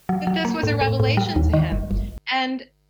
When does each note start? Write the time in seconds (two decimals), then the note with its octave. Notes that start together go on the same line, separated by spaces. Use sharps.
0.09 F#3
0.27 F#3
0.45 A#3
0.63 A2
0.81 A2
1.00 A2
1.17 G3
1.36 D#2
1.53 D#3
1.72 G1
1.91 G1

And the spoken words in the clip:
but this was a revelation to him. And